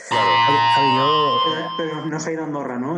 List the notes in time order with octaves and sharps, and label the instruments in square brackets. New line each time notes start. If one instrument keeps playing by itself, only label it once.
[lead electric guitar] A#5 C6